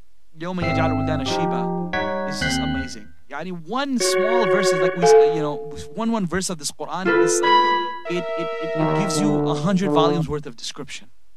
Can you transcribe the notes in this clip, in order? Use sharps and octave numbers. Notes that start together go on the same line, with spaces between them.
G#1 C4 E5 E6 C7
F3 D#4 G4
G3 D#4 C#5 F#5 G#6 B6
D#2 C4 F#6 G6 B6 C7
F#4 C#5
A4 F5 G#5
F4 A4 B4
B5 G#6
A#4 E5
D#3
D3
D3